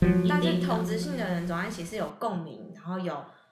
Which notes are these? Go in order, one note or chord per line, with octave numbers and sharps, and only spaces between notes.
F3 F#3